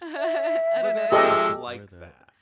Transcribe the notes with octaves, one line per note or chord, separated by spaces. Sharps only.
E5
F3 G#3 G4 A4 D#5 E6